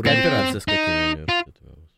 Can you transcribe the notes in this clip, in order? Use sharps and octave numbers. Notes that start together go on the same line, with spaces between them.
C4
D#4
F4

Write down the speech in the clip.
А кооперация с какими университетами